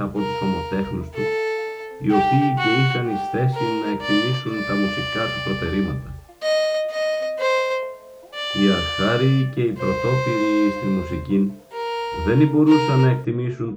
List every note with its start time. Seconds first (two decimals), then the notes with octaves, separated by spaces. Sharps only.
0.18 A#4
1.14 A4
2.10 G4
2.58 F#4
3.06 G4
3.54 A#4
4.02 D5
4.50 D5
6.43 D#5
6.91 D#5
7.39 C5
8.35 D5
9.79 C5
11.72 A#4
12.68 A#4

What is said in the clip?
από τους ομοτέχνους του, οι οποίοι και ήσαν εις θέση να εκτιμήσουν τα μουσικά του προτερήματα. Οι αρχάριοι και οι πρωτόπυροι στην μουσική δεν μπορούσαν να εκτιμήσουν